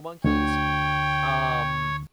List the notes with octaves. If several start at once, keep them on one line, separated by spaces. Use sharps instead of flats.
D2 D3 C#5 G5